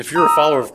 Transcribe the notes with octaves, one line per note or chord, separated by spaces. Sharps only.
A#5 D#6 E6